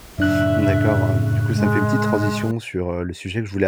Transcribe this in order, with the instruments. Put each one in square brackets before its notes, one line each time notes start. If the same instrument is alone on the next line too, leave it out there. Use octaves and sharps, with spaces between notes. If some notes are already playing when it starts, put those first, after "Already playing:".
[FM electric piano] F#2 D4 F#6 [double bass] A2 C#3 [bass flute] E5
[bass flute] G#3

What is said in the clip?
D'accord, du coup ça me fait une petite transition sur le sujet que je voulais